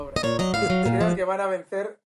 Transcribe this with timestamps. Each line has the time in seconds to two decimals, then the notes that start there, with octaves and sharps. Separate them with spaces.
0.16 D#5
0.23 A#2 C#5
0.39 F#3 D#5
0.54 A2 F5
0.70 F#3
0.85 A#2
1.01 F3